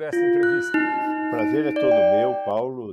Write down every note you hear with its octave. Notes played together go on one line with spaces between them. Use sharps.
F4
F#6
D#4
D7
D5
G5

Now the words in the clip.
esta entrevista. O prazer é todo meu, Paulo,